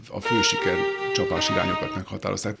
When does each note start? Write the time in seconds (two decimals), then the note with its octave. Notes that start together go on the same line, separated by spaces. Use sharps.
0.23 A#4
0.60 G4
0.96 G4
1.33 D#4